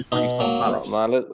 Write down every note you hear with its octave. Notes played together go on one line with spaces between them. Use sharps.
B2 D#4
F#3 A#3